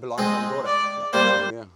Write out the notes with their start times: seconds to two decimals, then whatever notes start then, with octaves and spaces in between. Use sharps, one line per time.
0.18 G#3 C4 D#5
0.66 D5
1.13 G3 A#3 C5